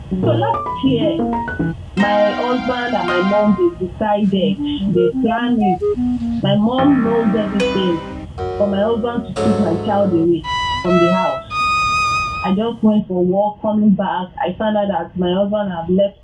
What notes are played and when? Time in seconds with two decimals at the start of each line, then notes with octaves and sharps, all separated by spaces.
0.11 F#3
0.23 A#2
0.39 C#5
0.54 D6
0.66 B5
0.85 G#1
1.01 E4
1.19 A#3
1.33 A#5
1.48 F#6
1.59 E3
1.97 B3 D#4 C5 F5 G5
3.08 D#5 C6 F6
4.41 G3
4.58 D4
4.79 G3
4.95 A#4
5.13 C4
5.27 F5
5.40 B3
5.61 F#5
5.81 G#4
5.96 B3
6.19 A#3
6.42 C#3
6.78 A1 G3 C4 D#4
7.60 B4
8.38 F#2
9.36 G#2 F#3 A3 D4 C#5 E5
10.46 B5
10.87 E5
11.53 D#6